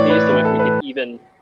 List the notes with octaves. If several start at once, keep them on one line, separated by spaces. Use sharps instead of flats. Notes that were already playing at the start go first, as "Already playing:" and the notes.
Already playing: A2 E3 C#5 D5
B4
A2 E3 B4
A4
B4